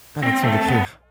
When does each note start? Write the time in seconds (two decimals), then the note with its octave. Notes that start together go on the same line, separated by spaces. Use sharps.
0.23 C4
0.44 A3
0.55 A5
0.68 B3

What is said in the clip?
Pas l'action d'écrire.